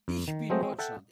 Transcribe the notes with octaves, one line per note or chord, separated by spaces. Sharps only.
F2
D#3
F#3 G#3 A3 C4 C5 D#5
G#3 C4
A4 E5 F#5 G5 A5